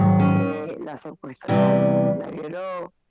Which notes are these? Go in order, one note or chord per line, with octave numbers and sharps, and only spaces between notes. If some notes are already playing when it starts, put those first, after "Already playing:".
Already playing: G#2 D#3 F#3
C#4
E2 C3 E3 G3